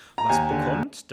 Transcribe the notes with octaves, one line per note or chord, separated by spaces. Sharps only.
A#5
D#2 G#5
D3